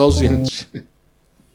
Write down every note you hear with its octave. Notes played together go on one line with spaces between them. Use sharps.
E2
D4
C3 C4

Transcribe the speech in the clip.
ausentes.